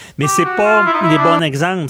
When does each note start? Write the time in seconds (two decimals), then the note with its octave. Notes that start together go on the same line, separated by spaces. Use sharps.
0.23 G4
0.44 F#4
0.64 F4
0.86 E4
0.94 D#4
1.03 E4
1.17 D4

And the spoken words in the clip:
Mais c'est pas les bons exemples.